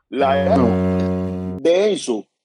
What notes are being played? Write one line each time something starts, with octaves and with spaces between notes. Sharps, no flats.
F#2